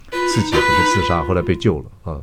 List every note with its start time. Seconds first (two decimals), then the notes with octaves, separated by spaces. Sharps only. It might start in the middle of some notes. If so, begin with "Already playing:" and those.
0.12 F4 B4
0.32 D#4
0.51 F4 B4
0.71 D#4
0.90 F4